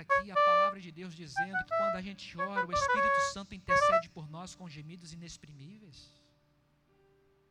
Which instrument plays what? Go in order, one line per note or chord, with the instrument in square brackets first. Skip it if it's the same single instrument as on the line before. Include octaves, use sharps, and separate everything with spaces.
[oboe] C#5
D5
G5
F#5
E5
C#5
B4
D5
C#5
B4
C#5
C#5
D5
E5